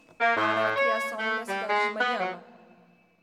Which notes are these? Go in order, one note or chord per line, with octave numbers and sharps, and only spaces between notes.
A#3
A2
C#5
A3
G3
G#3
B3
F#3